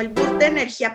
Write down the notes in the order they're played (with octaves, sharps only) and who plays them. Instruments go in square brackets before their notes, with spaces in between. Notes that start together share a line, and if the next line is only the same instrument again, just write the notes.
[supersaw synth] G2 F3 E4 G4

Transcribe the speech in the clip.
el boost de energía